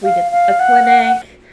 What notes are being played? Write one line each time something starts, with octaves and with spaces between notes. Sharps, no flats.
F5
F5
F#5